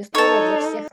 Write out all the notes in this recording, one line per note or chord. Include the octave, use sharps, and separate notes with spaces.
D#4 A4 C#5 A5